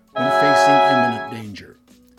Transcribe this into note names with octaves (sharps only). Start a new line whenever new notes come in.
C#3 F#3 E5 G#5